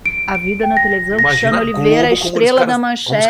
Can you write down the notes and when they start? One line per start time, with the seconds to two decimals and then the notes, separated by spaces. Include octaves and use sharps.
0.06 D7
0.35 D7
0.63 G5
0.77 A#6
1.19 A#6
1.52 D#6